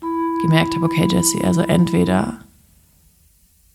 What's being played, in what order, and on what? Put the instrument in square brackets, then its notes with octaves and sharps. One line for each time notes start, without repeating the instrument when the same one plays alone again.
[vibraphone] E4 B5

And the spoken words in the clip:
gemerkt habe, okay, Jesse, also entweder,